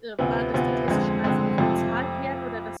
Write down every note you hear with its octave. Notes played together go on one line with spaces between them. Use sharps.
D2 C3 F3 B3
D2 C3 F3 B3
F2 D3 G#3 C4
F2 D3 G#3 C4
F2 C3 F3 A3